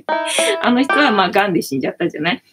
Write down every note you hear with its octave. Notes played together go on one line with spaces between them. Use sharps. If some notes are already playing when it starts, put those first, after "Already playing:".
D#4 E4
E4
G4 A4